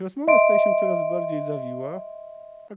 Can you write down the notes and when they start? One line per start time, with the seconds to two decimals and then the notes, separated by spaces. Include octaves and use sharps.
0.28 D#5 E5 C6 D7